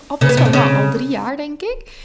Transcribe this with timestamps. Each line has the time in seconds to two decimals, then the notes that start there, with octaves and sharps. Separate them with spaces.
0.21 C#3
0.29 B3
0.37 C3
0.45 A2
0.53 C#3